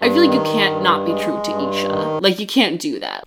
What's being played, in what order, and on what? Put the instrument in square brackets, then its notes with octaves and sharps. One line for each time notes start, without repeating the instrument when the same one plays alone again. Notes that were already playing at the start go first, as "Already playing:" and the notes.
Already playing: [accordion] G2
D#3
G2
G#3
G2
D#3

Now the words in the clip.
I feel like you can't not be true to Isha. Like, you can't do that.